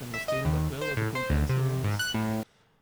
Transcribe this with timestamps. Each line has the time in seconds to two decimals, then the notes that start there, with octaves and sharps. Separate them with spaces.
0.14 E5
0.28 D#5
0.45 D#2
0.81 C5
0.97 A2
1.15 C5
1.30 D2
1.49 C3
1.84 G#2
1.99 F#6
2.14 A2